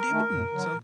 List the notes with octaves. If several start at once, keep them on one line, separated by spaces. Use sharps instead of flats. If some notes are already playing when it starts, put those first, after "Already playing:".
Already playing: A#4
D#3 A3
F#2
D3 F#3